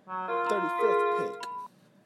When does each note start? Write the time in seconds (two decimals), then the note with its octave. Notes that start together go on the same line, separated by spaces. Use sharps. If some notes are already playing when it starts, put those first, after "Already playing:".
0.09 F#3
0.28 F4 A#4
0.45 A#5 C6 E6
0.78 G#4 A#4 B6
1.40 B5